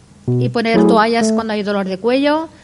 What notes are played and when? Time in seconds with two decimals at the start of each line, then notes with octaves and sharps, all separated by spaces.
0.28 B2
0.74 F#3 A3 E4 G#4
1.21 A3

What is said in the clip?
y poner toallas cuando hay dolor de cuello.